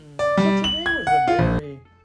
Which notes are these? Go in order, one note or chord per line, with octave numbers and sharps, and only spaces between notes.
D5
G3
F#7
G#6
F#5
F4
A#1